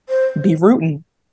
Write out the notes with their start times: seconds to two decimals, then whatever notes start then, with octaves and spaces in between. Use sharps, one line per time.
0.09 C5